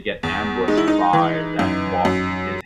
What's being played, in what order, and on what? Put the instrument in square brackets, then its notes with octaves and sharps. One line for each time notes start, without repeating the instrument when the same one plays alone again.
[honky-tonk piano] E2
G#3 D#4
E4
D#4
E3
F#2
F#2